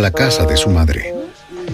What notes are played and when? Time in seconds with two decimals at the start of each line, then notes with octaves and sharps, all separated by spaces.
0.14 D#3
1.04 F3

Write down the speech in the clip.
la casa de su madre.